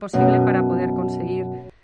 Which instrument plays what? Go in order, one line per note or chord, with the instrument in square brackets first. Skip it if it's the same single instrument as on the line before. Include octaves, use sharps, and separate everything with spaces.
[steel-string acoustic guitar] F#2 B2